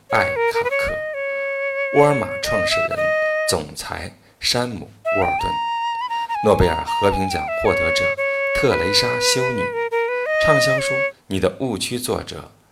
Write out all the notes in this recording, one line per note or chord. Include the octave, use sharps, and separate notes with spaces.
C#5
A#4
A#4
B4
C#5
D#5
C#5
D#5
E5
E5
D#5
E5
G5
A#5
B5
A#5
A#5
G#5
A#5
A#5
G#5
G5
E5
C#5
C#5
B4
A#4
A#4
B4
D#5
C#5